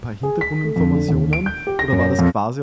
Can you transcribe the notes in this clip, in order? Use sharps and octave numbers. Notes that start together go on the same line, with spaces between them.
G#4
B6
A3
F2
D3
D#2
D7
G6
G4
A#6
F#2
F2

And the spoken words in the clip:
paar Hintergrundinformationen oder war das quasi